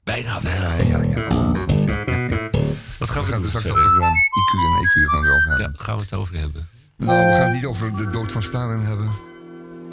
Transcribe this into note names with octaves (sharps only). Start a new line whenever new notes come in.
D#1
A2
A#1
F#2
G1
G#2
B2
A2
D1
E6
A5
C#7
C6
B5
G#6
D6
G6
F#6
F3 G5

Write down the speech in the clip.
Bijna wel. Ja, ja, ja. Oh, want ja, ja, ja. Wat gaan We we, gaan het straks verder? over eh, IQ en EQ gaan we het erover Ja, hebben. gaan we het over hebben. Nou, we gaan het niet over de dood van Stalin hebben.